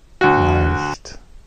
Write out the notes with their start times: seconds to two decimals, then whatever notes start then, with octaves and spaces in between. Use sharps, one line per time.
0.21 D2 F#4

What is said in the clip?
leicht